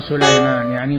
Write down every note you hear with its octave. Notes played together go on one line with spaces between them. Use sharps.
F#4 G#4 D5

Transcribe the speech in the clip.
سليمان يعني